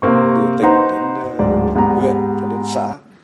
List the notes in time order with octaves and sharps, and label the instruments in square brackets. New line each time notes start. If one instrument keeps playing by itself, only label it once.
[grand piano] C3 A#3 C4 C#6
D#4 B4 C5 F#5 A#5 C6
D1 G#2 D5
G#2 B3 G4 A#5